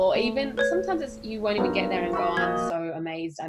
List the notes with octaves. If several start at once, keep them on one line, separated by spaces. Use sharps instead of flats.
A3
B4 C#5 G#6
G2 F#3 B3 D#4 A#4 A#5
F#4 E5 B5
A#2 F3 D#5 G#6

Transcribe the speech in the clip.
Or even sometimes it's you won't even get there and go i'm so amazed i